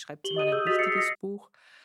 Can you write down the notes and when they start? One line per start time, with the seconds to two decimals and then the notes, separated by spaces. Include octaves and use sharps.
0.24 G4 F#7 G7
0.36 D#5 D#6 D#7
0.52 G#4 D#6 E6 G6
0.67 F#4 D#5 G6 A6 B6 F7
0.79 D#6 E6 A6 C7 C#7
0.97 A#6 C7